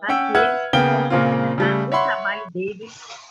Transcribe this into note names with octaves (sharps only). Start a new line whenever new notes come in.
C#4 F#5 G5 E6
B4 E5 F#5 E6 F6 G#6
C#3 A#3 B3 G5 G7
A#2 C#3 A#3 C4 F4
C#3 G3 A3
C#5 E5 F#5 B5 C6